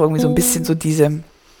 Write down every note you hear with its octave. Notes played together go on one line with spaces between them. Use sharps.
B3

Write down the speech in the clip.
irgendwie so ein bisschen so diese